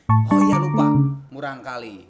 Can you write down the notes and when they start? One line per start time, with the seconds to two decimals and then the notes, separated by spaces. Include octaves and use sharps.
0.09 A2 A5 C#6
0.31 G3 D4 A5 C#6
0.41 A5 C#6
0.52 D3 A#5 D6
0.74 A3 D4
0.95 C#3